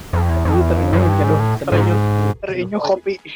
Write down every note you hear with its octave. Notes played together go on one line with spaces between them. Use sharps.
F2
E2
F2
E2
F2
F#2
G2
G#2
A2
G#2